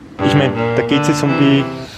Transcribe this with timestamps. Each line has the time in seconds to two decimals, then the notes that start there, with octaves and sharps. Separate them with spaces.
0.18 G2
0.53 A#2
0.90 D3
1.27 C3 E3